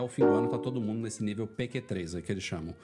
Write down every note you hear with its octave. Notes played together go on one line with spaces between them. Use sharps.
D4 F#4 A#4